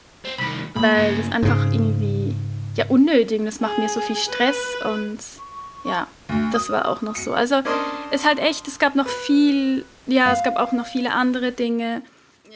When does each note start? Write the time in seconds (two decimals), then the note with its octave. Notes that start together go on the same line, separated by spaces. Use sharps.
0.25 C4
0.38 C2 D#3 B5
0.76 A#2 B5
0.95 G2 C#3
1.43 G#2 C#3
3.61 G#4
4.29 B4
5.39 C#6
6.29 D2
6.54 D#6
7.15 C#7
7.65 C#4 D4 A#4 C5 D#5
9.06 B4
10.26 F5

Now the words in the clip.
weil das einfach irgendwie ja unnötig und das macht mir so viel Stress und ja, das war auch noch so. Also es halt echt, es gab noch viel, ja, es gab auch noch viele andere Dinge,